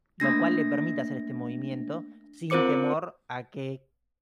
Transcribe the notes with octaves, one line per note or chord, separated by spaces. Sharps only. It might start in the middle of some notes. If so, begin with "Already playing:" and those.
A3 A#3 D4 A#6
C4 F4 A#4 C5 D6 C#7